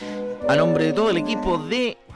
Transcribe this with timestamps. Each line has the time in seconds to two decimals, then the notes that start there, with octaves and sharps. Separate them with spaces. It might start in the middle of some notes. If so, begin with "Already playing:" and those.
Already playing: B2 G#3 D4
0.09 B4
0.40 G#2 F#3 B3 D5
1.05 C#3 G#3 B3 D4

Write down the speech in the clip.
A nombre de todo el equipo de